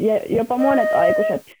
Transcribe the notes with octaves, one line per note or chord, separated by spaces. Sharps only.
D#5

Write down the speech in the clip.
jopa monet aikuiset